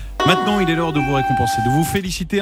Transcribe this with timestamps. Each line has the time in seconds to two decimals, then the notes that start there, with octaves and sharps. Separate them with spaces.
0.20 F#4 G4
0.96 D4 G5 D7 E7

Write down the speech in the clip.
Maintenant, il est l'heure de vous récompenser, de vous féliciter.